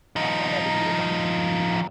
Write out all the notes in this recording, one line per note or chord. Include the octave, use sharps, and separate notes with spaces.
F3 D#4